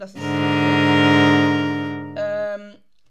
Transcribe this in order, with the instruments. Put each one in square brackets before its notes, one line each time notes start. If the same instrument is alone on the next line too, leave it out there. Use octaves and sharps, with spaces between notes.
[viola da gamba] G#2 D3 A#4